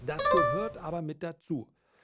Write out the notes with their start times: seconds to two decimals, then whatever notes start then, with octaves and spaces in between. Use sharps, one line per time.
0.19 C#5
0.25 D5
0.31 C5
0.37 D5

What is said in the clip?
Das gehört aber mit dazu.